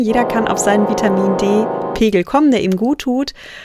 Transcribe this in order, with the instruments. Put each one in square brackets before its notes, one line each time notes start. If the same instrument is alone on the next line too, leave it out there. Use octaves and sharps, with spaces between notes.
[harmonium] C3 D#3 F3 F#3 G#3 B3